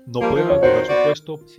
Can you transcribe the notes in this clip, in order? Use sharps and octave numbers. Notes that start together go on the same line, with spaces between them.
F3 G3 A#3
F3
C#5
D#3 C4 F#4 C5
B3 F#4 D5